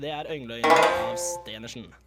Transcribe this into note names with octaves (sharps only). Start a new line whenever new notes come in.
D#3
E3
G#3
F3